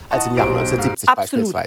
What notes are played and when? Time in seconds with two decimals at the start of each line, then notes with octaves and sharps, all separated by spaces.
0.11 E4 D#5 F#5 A5 C#6
0.37 B1 E4 F#4 G4 C5 D7
0.78 G#2 F5